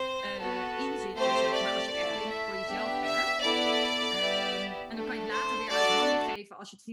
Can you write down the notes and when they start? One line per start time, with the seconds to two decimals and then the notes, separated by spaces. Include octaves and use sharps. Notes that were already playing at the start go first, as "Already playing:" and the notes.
Already playing: C4 C5
0.40 B3 F#4 A4
1.16 A3 C4 G4 C5
1.54 D5
1.91 A3 E4 A4
2.29 E5
2.67 B3 D4 G4
3.04 E5
3.42 B3 E4 A4 D5
4.18 B3 E4 G4
4.93 A3 D4 A4
5.31 C5
5.68 A3 D4 F#4 A4 D5